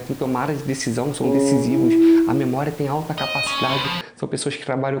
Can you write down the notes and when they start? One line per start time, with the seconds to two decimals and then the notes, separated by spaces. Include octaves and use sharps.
1.20 C#3
1.71 E4
3.18 D#5
3.47 C#4
3.70 C4 B4
3.84 F3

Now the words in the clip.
têm tomada de decisão, são decisivos, a memória tem alta capacidade, são pessoas que trabalham